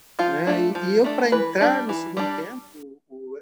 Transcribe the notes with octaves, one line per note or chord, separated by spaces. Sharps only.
F3 F4
A3 D4
F3
A3 D4
E3 B4
G3 D4
E3
G3 D4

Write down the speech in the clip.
Né? E, e eu, para entrar no segundo tempo,